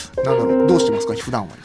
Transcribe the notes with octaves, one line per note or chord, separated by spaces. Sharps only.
C5
A#4
C4
C4
A#4
A#4
A#4